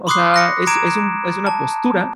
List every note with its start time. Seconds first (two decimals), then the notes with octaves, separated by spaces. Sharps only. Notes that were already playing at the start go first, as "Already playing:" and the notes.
0.07 B5 C6 D6 D#6 F#6 C7
0.34 F#6 A#6 C#7
0.67 A#5 D6 G#6 D7 E7
1.47 A5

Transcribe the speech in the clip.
o sea, es, es, un, es una postura,